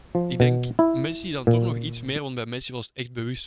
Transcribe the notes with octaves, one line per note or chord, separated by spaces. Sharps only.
F3
B2
E4
A#2